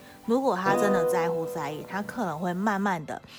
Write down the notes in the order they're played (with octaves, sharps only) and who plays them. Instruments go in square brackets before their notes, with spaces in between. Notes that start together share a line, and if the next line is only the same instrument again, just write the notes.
[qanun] B3 F4 D#5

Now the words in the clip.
如果他真的在乎在意，他可能会慢慢的，